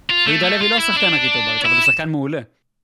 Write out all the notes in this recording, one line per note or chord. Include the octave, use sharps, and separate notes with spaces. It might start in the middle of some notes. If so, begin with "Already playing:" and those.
F4
A3
A3
F4
E4
D4
E4